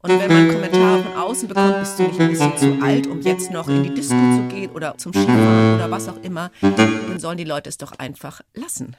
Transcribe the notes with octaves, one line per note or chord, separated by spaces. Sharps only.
F#3
E3
F#3
G3
F#3
E3
D3
C#3
C#3
F#3
C#3
B2
G2
B2
A2
G2
A2